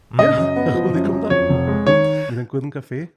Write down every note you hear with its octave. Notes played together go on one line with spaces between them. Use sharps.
C#3 D#5
F#2
B3
F3
F#2
F#2
F2 C#5
F1
G#3
D#3 C#5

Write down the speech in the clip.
Mhm. Ja, Rudi kommt da. Mit einem guten Kaffee.